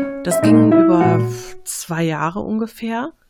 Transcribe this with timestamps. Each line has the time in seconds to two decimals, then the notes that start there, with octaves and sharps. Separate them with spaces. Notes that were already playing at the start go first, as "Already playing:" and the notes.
Already playing: C#4 C#5
0.31 E5
0.42 A#2 G#3 D#4 D#5
0.71 E4 E5
1.01 A#2 G#3 F#4 F#5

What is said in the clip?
das ging über zwei Jahre ungefähr,